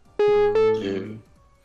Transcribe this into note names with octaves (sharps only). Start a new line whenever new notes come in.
G#4
A4